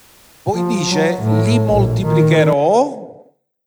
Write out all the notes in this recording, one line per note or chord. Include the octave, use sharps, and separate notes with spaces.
F3
F#3
A2
A#1
D#3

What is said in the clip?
Poi dice, li moltiplicherò